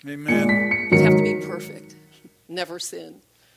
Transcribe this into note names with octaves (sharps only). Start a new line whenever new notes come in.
A#2 G#3 C#7
B6
C#7
G#2 D#3 F#3 C#7